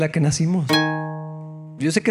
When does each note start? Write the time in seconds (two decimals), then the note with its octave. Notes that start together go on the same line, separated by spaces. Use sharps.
0.69 D#3 G#5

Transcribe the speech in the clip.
la que nacimos. Yo sé que